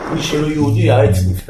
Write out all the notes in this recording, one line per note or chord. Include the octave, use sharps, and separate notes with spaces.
A2
F#2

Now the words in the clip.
מי שלא יהודי, העץ נפתח.